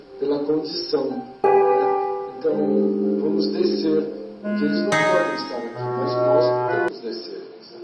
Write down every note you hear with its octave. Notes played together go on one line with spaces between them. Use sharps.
G4 B4 G#5
G#3 D4 D#4 G4 A4 C5
G#3
D#4 G#4 D#5
B2
F4 B4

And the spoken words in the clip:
pela condição. Né? Então, vamos descer, porque eles não podem estar aqui, mas nós podemos descer.